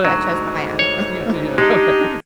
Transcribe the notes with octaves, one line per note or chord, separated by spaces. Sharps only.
D2 G#2 F#3
C#5
G#3 D4 D#4 G4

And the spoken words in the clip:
yeah. I chose my own. yes, yeah, okay.